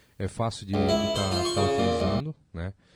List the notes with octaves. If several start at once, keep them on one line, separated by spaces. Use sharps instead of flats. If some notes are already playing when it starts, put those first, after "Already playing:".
C#2
E4
C5
F4
C#6
C#3
A#2
C2